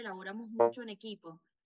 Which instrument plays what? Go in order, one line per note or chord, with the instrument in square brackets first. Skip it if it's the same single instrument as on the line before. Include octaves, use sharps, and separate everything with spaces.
[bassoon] A#2